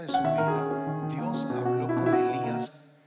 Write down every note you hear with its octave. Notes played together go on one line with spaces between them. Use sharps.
C#4
F#5
D#3 E5
D#3 A#4
G#4
C#4
C#4
D#3
D#3
A#3
C#4
B2
B2 F#4
B2
E4
B2
E4
B2 F#4
B2
A#3